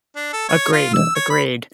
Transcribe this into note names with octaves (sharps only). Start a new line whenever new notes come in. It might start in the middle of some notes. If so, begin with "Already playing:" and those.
D4
A4
C#5
F4
E6
C#5
B5